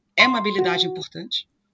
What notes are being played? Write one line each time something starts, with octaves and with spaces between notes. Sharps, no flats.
C6
F#4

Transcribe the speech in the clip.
é uma habilidade importante.